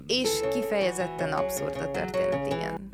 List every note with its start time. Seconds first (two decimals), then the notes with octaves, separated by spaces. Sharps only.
0.24 E3 A4
0.43 C#3
0.62 C#3
0.81 E3 F#4
1.00 E3
1.19 C#3
1.37 F#3 G#4
1.57 C#3
1.75 C#3
1.94 F#3
2.14 F#3
2.32 C#3
2.51 E3